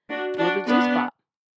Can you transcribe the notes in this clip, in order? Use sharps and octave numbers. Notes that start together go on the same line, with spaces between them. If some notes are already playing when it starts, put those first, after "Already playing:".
D4 F#4
D4 F#4
B3 D4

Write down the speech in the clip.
through the G spot.